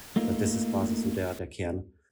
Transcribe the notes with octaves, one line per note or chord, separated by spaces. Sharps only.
A3 A#3 D#4 F4